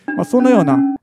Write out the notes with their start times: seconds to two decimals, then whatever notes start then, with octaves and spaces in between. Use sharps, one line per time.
0.08 D4
0.40 C#4
0.56 D4
0.71 C#4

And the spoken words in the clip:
まあ、そのような